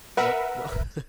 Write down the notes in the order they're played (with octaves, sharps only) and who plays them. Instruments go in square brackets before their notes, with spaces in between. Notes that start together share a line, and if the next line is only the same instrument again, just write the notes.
[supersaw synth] A#4 B4 E5 [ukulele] F#5